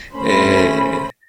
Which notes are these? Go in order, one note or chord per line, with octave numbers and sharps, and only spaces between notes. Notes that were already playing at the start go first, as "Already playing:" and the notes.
A3 C#4 C5 B5